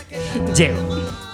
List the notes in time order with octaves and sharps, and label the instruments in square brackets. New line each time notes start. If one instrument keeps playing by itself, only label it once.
[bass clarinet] E3
[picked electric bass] F2